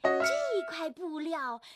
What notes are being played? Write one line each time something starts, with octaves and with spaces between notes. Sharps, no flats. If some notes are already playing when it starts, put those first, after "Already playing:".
C#4 F#4 D#5
E5 F6 C#7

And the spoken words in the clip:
：“这块布料